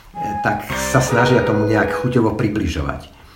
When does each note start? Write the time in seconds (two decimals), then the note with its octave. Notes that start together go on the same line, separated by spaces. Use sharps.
0.15 G#5
0.70 C2 C3 C5 D5 A#5 C#6
1.08 F4 G4 G#4 A#4 B4
1.72 A#3 A#4 G#5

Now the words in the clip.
tak sa snažia tomu nejak chuťovo približovať.